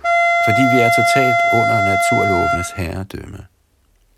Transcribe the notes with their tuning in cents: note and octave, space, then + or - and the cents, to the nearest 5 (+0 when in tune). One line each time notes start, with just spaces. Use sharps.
F5 -25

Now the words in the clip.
fordi vi er totalt under naturlovenes herredømme.